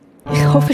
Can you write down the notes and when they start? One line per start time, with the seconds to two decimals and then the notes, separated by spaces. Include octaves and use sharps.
0.26 D3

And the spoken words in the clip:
ich hoffe,